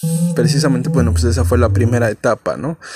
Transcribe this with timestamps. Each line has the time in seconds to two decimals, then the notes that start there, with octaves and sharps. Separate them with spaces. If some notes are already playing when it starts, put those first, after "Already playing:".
0.03 E3
0.16 F3
0.31 E3
0.44 D3
0.57 E3
0.85 E3
0.99 F2
1.12 E2
1.25 F2
1.38 F2
1.52 F2
1.66 G2
1.84 A2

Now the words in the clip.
precisamente, bueno, pues esa fue la primera etapa, ¿no?